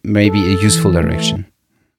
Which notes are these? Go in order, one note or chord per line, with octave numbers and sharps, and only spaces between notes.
A4
E3
A3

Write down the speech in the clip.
maybe a useful direction.